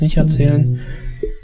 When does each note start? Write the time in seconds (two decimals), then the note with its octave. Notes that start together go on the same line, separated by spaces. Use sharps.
0.20 D#3
0.34 B2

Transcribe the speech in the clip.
nicht erzählen.